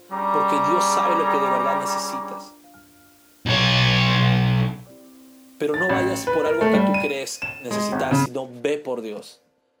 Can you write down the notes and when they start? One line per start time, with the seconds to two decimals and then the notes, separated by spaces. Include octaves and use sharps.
0.11 G3 C#4 G#4 A#5 D6
3.46 B1 C#5
5.74 A6
5.89 A1
6.27 B4
6.46 A#4
6.61 A3
6.73 G3
6.94 D#7
7.42 E7
7.71 G#3
7.92 G#1
8.11 C#3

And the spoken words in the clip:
Porque Dios sabe lo que de verdad necesitas. Pero no vayas por algo que tú crees necesitar, sino ve por Dios.